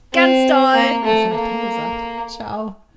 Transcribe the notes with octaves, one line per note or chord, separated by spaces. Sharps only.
C4
A#3
A3
A#3